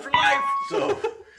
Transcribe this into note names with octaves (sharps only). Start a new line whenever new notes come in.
B5
G#5
C#6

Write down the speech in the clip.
for life. So,